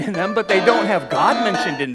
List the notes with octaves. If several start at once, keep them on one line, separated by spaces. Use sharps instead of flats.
D5
F#3 G3 A3 A#3 D#4
E4 A4 A#4 C#5 F#5
D4 E5
A#3 B3
F#5 A5 A#5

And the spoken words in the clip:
in them, but they don't have God mentioned in